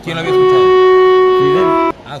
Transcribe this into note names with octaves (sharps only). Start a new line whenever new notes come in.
F#4
E4